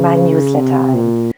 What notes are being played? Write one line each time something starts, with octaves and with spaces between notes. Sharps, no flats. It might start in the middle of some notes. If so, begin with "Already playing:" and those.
Already playing: C#3
C3
A#2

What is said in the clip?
meinen Newsletter ein.